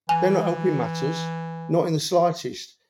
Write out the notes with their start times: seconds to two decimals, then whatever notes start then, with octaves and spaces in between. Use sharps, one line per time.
0.09 E3 G#5